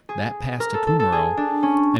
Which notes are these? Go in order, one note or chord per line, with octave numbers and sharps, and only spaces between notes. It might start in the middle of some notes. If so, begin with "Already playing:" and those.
G#4
A#4
A4
A4
A4
G#4
D4
C#4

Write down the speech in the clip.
That pass to Kumerow. I